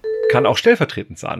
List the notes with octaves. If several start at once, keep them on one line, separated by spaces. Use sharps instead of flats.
A4
B4
A4